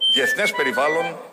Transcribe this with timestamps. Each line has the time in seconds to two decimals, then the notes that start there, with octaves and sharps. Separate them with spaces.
0.01 G7
0.22 A6
0.42 C#7
0.53 B5
0.72 F#6
0.85 B6
0.98 G5